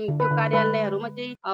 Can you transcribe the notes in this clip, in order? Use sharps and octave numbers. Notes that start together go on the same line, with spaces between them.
D3
B4
D3
G#3 B4